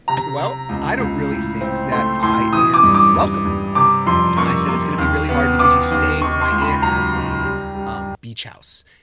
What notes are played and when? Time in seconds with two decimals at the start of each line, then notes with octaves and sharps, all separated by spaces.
0.08 C3 A#5
0.38 C3
0.69 C#2
1.00 C#2
1.30 A2
1.61 C4
1.92 A3 C6
2.23 A2 C6
2.53 E3 D#6
2.74 D6
2.83 G2
2.94 D6
3.14 G2
3.45 G2
3.75 C3 D6
4.06 F2 C6
4.36 A#3 C#6
4.68 A#3
4.98 D#2
5.29 B3
5.59 B3 D6
5.91 D#2
6.21 D#3 C#6
6.41 C6
6.52 C#2
6.62 B5
6.82 F#3 A#5
7.13 C#2
7.44 G3
7.75 G3